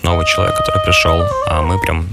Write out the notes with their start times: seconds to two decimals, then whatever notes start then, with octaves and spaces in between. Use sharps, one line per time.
0.10 D#5
1.20 D5
1.32 C5
1.42 D5
1.53 C5
1.64 A#4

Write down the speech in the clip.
новый человек, который пришел, а мы прям